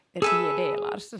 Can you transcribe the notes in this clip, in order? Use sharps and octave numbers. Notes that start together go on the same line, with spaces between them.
G#4 A4 B4 E5 G#5